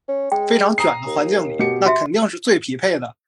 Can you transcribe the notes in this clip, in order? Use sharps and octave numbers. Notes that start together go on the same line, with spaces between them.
C#4
G#3 G5
A#5 D#6 C7
D#2
B2 G4 C#7
F#4 E5